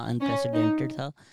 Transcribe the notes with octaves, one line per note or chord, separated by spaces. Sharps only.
C#4
D#4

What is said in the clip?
unprecedented था